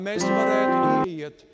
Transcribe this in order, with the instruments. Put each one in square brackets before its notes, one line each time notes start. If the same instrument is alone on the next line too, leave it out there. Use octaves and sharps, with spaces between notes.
[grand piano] F3
[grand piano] G3 [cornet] C4
[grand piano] F3
D#3